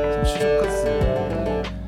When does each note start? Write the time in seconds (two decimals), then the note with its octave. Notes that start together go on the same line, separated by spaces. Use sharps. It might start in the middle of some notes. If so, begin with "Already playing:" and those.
Already playing: D3
0.40 D3
0.64 G3
0.86 D3
1.01 C3
1.16 D3
1.30 E3
1.46 D3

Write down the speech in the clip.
その就職活動に